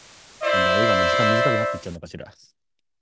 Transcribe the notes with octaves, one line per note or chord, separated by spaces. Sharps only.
E4 C5 D5 E5